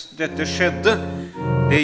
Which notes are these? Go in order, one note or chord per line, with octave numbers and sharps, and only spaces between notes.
F2 C#3 F3
F2 C3 D#3 F#3 A#4